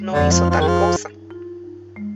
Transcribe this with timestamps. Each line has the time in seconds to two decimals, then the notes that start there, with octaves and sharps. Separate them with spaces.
0.14 F2 D3
0.32 F3
0.50 F3
0.60 D#3
0.68 F3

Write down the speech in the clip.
no hizo tal cosa.